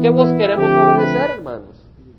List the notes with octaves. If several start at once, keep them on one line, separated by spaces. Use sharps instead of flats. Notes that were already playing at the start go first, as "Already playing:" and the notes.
Already playing: E3 B3
E4
D3 F3 A3 C4 G4
B4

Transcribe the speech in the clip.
¿Qué voz queremos obedecer, hermanos?